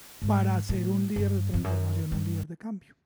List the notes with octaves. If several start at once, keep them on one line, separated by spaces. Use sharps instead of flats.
G#2
A2
G2
F2
F#2
G2